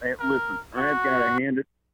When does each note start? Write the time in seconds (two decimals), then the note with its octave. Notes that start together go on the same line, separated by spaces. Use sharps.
0.20 A#4
0.76 F#4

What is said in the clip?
eh, Listen, I've got to hand it,